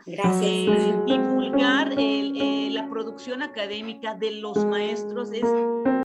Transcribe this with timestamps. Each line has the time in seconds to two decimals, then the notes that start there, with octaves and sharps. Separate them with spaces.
0.24 F#3
0.67 G#3
1.10 C4
1.53 C#4
1.97 C#4
2.40 C#4
4.56 G#3
5.42 A#3
5.85 C4